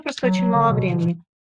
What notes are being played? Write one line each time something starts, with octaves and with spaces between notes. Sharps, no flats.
F#3
F#3
D3
B2